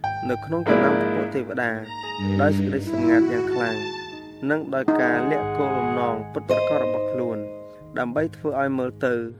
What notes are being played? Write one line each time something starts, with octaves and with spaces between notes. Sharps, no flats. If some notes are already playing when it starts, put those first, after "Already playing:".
G5
A#1 G#3 A#3 E4 D5
A#5
G2
E4
F#4
A5
G#3 D#4 G#4 F#5
C5 D#5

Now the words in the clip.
នៅក្នុងចំណោមពពួកទេវតាដោយសេចក្តីសម្ងាត់យ៉ាងខ្លាំងនិងដោយការលាក់គោលបំណងពិតប្រាកដរបស់ខ្លួនដើម្បីធ្វើឲ្យមើលទៅ